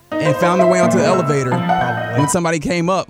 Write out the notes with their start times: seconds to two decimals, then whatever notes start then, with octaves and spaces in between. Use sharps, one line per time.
0.12 D#4
0.25 C5
0.42 C5
0.59 E5
0.83 A#2
0.98 C#2
1.14 E6
1.52 F3
1.69 F#5
1.81 G6
1.97 D#5
2.18 B5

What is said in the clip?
and found their way onto the elevator? probably when somebody came up.